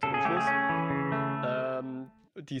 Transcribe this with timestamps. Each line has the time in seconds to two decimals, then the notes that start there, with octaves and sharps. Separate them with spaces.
0.03 C#3 A4
0.14 G#4
0.25 A3 G4
0.37 G#4
0.47 C#4
0.69 E3
0.90 C#3
1.12 A3